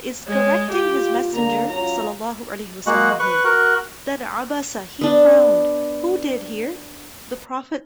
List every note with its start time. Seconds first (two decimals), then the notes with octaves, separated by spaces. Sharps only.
0.28 G#3 C#5
0.71 F4 G4
1.34 D3 G#3 A#3 A#5
1.68 F#3 C#4 F4 A#5
2.86 G#3 A#3 F#4 F#5
3.20 B4 C#6 F#6
3.44 F#4 A#4 F#5
5.01 B3 D4